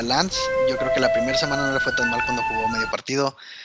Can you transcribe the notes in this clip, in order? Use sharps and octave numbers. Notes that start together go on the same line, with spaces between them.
C5
E5
F#6
A5
F6